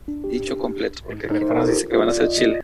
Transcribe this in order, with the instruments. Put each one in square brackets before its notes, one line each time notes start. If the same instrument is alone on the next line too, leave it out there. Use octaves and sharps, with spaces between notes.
[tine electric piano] D4
G4
D#4
C5
A#4
A4
G4
F4
F4
D5
D#5
D#5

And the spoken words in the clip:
dicho completo, porque El aquí refrán. nos dice que van a hacer Chile.